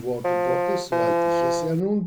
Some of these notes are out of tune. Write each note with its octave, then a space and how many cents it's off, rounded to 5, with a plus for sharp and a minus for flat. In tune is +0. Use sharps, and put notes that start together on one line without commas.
F3 +20
F3 -40